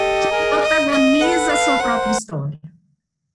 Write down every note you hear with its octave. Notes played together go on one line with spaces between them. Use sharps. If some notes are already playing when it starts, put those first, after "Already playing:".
Already playing: G4 A4 D#5
G#4 A#4
D#5
D#5
A4 B4 F#5
F5
A#4 C5 F#5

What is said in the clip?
que protagoniza a sua própria história?